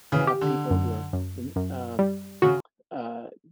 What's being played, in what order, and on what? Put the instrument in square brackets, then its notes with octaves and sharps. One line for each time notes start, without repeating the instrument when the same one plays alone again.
[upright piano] C#3 E3
[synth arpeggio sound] G4
[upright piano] D3
[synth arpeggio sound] F#2
F#2
F#2
G3
[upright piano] C#3 [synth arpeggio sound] F#4